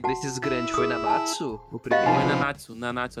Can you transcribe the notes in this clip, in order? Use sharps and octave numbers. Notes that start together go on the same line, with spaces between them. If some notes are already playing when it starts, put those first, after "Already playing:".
F#4 F#5 A5
E4
G#4 D#6
G#5 A5
B3 F#4 G4 D#5 F5
C3 F3 B3 D#4 G#5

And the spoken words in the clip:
Desses grandes? Foi Nanatsu? O primeiro? Foi Nanatsu, Nanatsu.